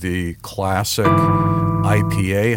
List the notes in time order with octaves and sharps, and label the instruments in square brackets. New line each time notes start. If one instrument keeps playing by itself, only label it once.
[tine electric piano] G1 G#2 E3 E4 B5 D6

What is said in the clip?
the classic IPA